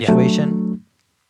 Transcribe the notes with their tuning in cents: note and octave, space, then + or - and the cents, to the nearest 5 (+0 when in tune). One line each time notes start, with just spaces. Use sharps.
F#3 +0 A3 +0 D4 +0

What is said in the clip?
situation.